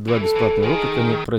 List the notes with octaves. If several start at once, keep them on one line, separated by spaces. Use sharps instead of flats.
E3
A4
E3
D#3 G#4